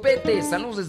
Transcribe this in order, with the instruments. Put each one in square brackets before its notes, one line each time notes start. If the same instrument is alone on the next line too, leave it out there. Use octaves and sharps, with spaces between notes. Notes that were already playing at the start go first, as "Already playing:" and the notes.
[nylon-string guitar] B4
D#5
D#4
D4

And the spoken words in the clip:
Pete, saludos